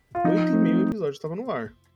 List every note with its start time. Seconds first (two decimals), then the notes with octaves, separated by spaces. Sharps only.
0.15 F4
0.25 F3 D#4
0.53 A3 C4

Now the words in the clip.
8h30 o episódio estava no ar.